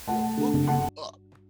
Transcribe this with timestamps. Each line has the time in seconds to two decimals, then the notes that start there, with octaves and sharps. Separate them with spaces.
0.07 A3 F#5 A5
0.23 A3
0.37 D3
0.53 F#1
0.67 F#5 A5